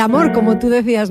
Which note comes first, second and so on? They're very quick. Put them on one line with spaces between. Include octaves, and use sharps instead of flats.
A3 F#3 F#4 A#3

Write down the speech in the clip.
amor, como tú decías,